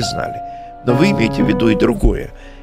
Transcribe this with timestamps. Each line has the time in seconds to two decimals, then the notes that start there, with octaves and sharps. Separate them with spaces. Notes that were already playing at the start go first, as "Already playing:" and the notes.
0.02 F5
0.89 C#3
1.40 B3